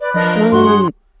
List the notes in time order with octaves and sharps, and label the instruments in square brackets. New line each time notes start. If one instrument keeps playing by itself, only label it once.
[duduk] B4 [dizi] D5
[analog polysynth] F3 D4 A#4 [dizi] D#5
[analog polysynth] G2 F#5 [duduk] F#4 [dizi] C6
[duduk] G#4